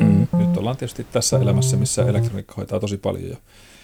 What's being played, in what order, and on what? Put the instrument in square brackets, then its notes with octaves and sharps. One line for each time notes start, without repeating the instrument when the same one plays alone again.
[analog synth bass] E3
F3
C3
B2
C3
B2
A#2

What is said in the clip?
Mm-hmm. Nyt ollaan tietysti tässä elämässä, missä elektroniikka hoitaa tosi paljon jo